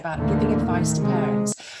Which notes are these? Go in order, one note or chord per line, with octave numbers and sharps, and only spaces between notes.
D#2 A2 D3 E3 A3 A#3
A2 D#3 A3
C3 G#3